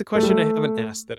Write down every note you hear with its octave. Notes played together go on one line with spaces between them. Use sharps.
A3
G3
A3